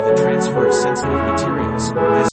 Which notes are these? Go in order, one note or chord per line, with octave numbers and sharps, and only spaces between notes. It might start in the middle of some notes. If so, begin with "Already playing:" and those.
Already playing: A4 C#5
C#3 F#3 A3
G#3 B3 F#4 G#4 B4
E2 C#3 G#3 C#4 E4
E2 B2 A3
A2 E3 G#3 B3 E4 G#4 B4